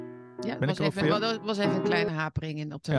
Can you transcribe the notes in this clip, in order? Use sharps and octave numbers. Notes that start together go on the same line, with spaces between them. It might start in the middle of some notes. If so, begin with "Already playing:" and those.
Already playing: B2 E4
B2
C3 E3 E4
C3 E3 D#4
G#3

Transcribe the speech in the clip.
Ja, Ben ik was, even, was even een kleine hapering in, op de Ja.